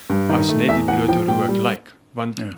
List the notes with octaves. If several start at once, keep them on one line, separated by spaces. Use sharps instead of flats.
G2
D#3
A3
E2 E5
E2 F#5
F3 G5
A#2 G5
G3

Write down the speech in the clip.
as net die blote hoe ek lyk want ja.